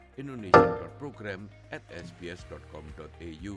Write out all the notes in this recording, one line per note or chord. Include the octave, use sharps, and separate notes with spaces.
F3 C4 D4 G4 A4 A#4